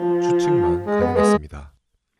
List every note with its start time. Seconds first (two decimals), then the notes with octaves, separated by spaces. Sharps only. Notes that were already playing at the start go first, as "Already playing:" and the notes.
Already playing: F3
0.86 G#3
1.01 B3
1.16 G#3